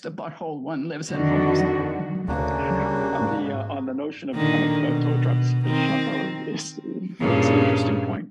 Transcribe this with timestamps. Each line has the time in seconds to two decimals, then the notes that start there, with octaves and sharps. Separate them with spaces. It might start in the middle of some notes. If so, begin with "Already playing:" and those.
1.10 F2 D3 D#3 F#4
2.28 D2 C#3 A#3 D4 F#4
2.80 G3
3.21 G#2
4.34 A#2 D3 D#3
4.83 B2
5.66 D#3 C4
7.20 G2 A#2 C#3